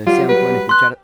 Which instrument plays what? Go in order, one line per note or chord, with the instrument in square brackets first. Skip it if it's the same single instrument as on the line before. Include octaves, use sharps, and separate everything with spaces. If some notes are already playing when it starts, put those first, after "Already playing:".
[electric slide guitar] F#3 G3 [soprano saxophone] F4
[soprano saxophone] B4
[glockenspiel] C6 F#6